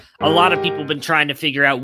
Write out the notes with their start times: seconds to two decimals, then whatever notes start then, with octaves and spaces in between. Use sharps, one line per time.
0.21 G#2 D#3 G4 A#4